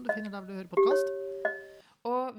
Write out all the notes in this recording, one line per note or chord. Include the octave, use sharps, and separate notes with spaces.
D#5
G4
C#5
D#5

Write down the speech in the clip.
du finner der du hører podkast. Og